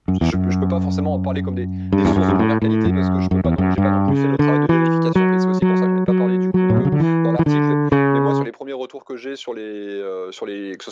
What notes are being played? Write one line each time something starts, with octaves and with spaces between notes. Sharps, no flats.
F#2
E2
F#2
G2
E2
F#2
G2
A2
A2
F#2
F#2
E2
F#2
G2
C#3
D3
E3
F#3
F#3
F#3
F#3
A2
B2
C#3
D3
E3
E3
D3
C#3